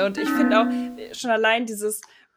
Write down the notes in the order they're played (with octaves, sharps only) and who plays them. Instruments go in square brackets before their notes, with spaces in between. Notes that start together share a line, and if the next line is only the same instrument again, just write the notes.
[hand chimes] D#4
C#4
B3